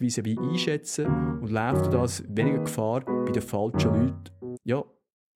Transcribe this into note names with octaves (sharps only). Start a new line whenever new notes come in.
F3 B3 F#4
D#2 C#3 F#3 A#3
F#2 D#3 F#3 C#4
D#3 A#3 D#4 G#4 B4
B2 G#3 B3 F#4 B4
F#2 D#3 A#3 C#4
B2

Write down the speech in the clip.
vis wie einschätzen und läuft das weniger Gefahr, bei den falschen Leuten, ja,